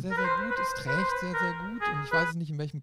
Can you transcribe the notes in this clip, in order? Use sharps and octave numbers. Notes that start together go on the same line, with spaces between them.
A#4
B4
C5
B4
C5
B4
C5
B4
A#4
G#4
B4